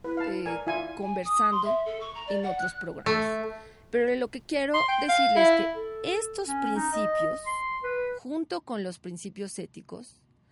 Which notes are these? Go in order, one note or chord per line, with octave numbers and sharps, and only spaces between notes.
E4 B4
F5 A5
A#4 D5 G#5
E4 F4 G#5
G#5
D#6
C6
E5
A4
C#6
A#5
D5
F#5
F#6
A3
C6
G5
F5
E4
A4
C#4
D#4
D#5
C6
B4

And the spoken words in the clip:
eh, conversando en otros programas. Pero lo que quiero decirles es que estos principios, junto con los principios éticos,